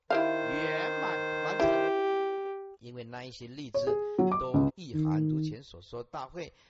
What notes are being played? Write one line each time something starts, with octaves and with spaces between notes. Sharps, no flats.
D#3 E4 G4 C5 F5
E4 G4
C#5
G#4
F#3
D6
C#2
D#3